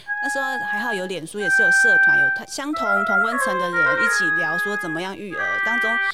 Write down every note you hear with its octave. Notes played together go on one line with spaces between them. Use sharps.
G#5
G5
E5
F5
E5
F5
E5
C#5
C5
A#4
C5
A#4
G#4
G#4
G4